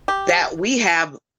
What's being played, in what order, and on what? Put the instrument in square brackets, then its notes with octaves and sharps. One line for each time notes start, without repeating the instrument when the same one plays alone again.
[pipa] G4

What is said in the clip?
that we have